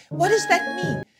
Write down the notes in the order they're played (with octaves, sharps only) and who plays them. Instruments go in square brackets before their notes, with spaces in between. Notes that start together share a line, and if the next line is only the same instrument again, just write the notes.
[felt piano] D3 D#4
[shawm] G#5 [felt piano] G#6 A#6
[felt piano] A#3 C#4
C#5
G1 B2 G4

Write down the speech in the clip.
What does that mean?